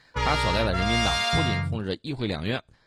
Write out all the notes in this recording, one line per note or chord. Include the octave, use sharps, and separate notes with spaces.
B1 D4 G#4 A#4
G#3 A#3 F5
F#2 C#3 E3